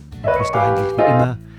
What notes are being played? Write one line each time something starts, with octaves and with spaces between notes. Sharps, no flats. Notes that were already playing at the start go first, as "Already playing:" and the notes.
B4 C#5 D#5 E5
C#6 C#7
G4 B4 F5 G#5 D6
D#4 F4 G#4 A4 C5 D#5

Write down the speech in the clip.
Und bis dahin gilt wie immer,